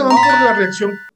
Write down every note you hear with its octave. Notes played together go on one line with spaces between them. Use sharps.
A#5
B6
A6
F#6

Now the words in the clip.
van por la reacción,